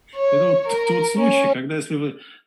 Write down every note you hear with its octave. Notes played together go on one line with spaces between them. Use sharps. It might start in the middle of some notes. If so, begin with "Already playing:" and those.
C#5
A#4
C#4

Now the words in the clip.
Это вот тот случай, когда если вы